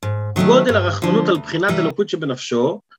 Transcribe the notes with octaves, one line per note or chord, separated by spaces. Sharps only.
G#2
D#3 F#3 A3 C#4
G2
D3 F3
D2
C3 E3 G3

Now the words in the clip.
גודל הרחמנות על בחינת אלוקות שבנפשו,